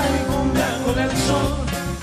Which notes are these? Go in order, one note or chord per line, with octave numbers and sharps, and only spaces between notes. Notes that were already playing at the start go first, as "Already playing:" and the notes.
Already playing: C4
F2 C3 G3
A#2 G3 D4